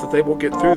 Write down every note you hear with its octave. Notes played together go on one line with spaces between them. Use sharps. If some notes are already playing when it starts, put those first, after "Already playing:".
Already playing: D3 G3 D4
D3 F3 A#3 F4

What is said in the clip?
that they will get through